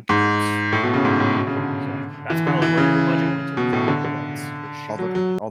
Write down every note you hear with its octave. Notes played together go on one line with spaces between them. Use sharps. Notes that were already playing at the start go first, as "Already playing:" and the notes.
G#2
A2
B2
C#3
G#2
A2
B2
C#3
D3
E3
D3
E3
C#3
B2
A2
D3
D3
F#3
F#3